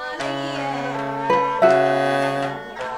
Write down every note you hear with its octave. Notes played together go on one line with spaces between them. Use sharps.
C#3
B4
C#3 F#4 E5